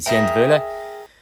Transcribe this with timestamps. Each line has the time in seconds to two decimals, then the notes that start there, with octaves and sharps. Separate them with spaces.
0.06 G#4 A#4 E5 G5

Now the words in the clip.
Sie wollen,